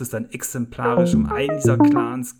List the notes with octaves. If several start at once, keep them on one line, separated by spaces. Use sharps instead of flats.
A#4
F3
D2
G#4
D#5
A#2
D4
F4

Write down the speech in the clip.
es dann exemplarisch um einen dieser Clans